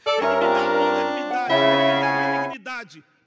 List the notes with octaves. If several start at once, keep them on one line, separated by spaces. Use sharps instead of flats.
A4 D5
G2 C#4 A#4 C#5 E5
C4 D4 F4
F#5
C#3 E4 E5
G#5